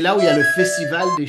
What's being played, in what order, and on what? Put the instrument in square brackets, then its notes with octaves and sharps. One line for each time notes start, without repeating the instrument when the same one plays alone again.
[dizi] E5
G#6
D5
C6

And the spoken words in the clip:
là où il y a le festival des